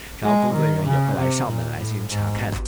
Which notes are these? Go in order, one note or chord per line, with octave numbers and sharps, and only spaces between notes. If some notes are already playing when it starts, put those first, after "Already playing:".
G#3
D#3
C#3
C3
A#2
A2
G#2